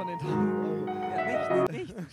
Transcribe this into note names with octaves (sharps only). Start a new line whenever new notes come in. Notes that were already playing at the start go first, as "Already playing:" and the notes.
Already playing: A#5
G#2 D#3 F#3
F#5
F#5
E5
D#5
C#3 F#3 D#5